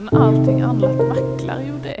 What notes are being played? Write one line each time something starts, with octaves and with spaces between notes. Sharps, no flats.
C3 D#3 A3 A4
C5
C5
A#4
C5